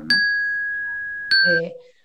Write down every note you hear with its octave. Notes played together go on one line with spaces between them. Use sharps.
G#6
G6